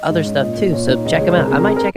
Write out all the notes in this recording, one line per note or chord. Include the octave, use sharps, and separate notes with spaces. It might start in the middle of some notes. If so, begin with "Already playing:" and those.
Already playing: D#5
G#2
C#4
A#2 D#5
A#2
A#2 C#5
D#4
C#2 D#5
C#5
G#3
C5
C2 A#4
G#4
C4
A#4
G#4
A#4